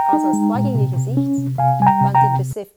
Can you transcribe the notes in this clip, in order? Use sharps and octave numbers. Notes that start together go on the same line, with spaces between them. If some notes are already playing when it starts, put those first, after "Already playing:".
Already playing: G5 A#5
D#4
G#3
A#2
C3
C3
C#4
C3
C3 F5 G#5
G3 G#5
G5 A#5
C3
G5 A#5
C3